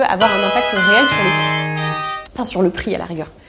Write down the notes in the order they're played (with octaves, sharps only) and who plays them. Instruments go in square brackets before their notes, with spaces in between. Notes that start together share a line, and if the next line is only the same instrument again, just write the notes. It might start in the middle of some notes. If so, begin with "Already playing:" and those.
[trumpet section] G#4 E5 G#5 [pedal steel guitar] B4 D#5
[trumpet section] D5 E5 C6 [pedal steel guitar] F#6
[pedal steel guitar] D#3 D#4 G#4
[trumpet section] G4 D#5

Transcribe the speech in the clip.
avoir un impact réel sur les coûts. Enfin, sur le prix à la rigueur.